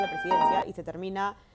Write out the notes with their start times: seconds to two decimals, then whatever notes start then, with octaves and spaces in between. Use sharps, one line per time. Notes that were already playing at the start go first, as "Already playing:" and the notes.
Already playing: G5
0.31 A#5
0.41 A#5